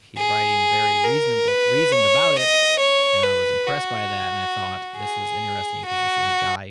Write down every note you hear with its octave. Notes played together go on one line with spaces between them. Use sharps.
G#4
A#4
B4
C#5
D#5
C#5
B4
F#4
G#4
F#4